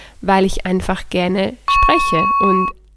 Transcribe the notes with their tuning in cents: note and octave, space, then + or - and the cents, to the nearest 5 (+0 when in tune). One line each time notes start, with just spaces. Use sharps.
C#6 +5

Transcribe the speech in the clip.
weil ich einfach gerne spreche und